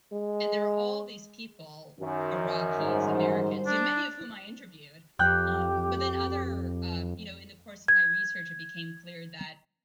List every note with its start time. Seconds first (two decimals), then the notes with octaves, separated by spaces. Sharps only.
0.12 G#3
1.99 F#2 D#3
2.79 G#2 G3 C5
3.67 D4
5.19 F2 G4 G5 F#6 G6
7.88 G#6